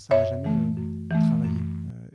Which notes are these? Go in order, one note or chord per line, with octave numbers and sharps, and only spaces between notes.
F#2 C#5 E5
E3 A3
F#2
E3 A3
F#2